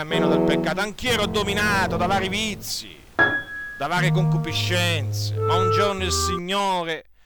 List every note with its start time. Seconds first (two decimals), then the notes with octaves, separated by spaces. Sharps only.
0.10 E2 F#3
1.03 F1 A2
3.19 G#6
3.96 D#3 A#3
4.49 G#2
5.35 A4
5.98 E2 G4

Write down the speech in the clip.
a meno del peccato, anch'io ero dominato da vari vizi, da varie concupiscenze, ma un giorno il Signore